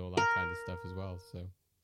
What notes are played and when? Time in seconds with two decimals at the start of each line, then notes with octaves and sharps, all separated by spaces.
0.17 A#4